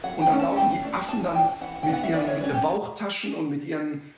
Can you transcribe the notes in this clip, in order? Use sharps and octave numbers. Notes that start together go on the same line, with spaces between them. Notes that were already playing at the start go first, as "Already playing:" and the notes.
F#3 F#5
G5
A3 C#4
A5
E3 G5
A3 D4
G3 A5
D4 G5
E3 F#5
G5
B3 D4 F#5
E5
E3 D5
C#5
G3 C#4 B4
G4